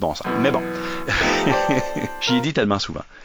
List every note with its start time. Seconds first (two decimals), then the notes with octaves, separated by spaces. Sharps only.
0.24 F#2 B2 E3
1.20 F3 A3 B3 D#4 G4 B4
1.49 C5 D5 G5 A5
2.27 F4 A#4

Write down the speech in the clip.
bon sens. Mais bon, j'y ai dit tellement souvent.